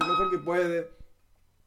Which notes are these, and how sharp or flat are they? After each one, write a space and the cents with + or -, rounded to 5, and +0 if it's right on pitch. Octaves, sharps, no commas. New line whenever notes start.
D#6 +35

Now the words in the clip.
lo mejor que puede.